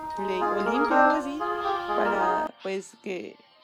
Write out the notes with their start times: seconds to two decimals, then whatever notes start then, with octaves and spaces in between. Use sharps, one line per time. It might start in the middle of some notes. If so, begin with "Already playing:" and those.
Already playing: D#4
0.16 G#3
0.40 F4 G#4
0.65 A#3 A#4
0.74 G#4
0.80 A#3 A#4
0.90 C4 D4 C5
1.15 F4
1.40 F4 G#4
1.56 G#4
1.64 F4 G4
1.88 G#3 G#4
2.05 A#3 A#4
2.13 D#4
2.21 G#4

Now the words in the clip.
ley Olimpia, algo así, para pues que